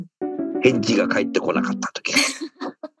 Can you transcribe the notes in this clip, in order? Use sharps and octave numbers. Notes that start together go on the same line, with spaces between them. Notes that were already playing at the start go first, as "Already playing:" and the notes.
D4 F#4
C#4 E4
D4 F#4
C#4 E4
A#3 C#4
G3 B3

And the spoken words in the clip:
返事が返ってこなかった時、